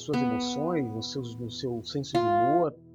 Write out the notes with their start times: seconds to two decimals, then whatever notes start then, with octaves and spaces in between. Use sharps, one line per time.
0.13 B3
2.15 F4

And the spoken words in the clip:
suas emoções, no seu, no seu senso de humor.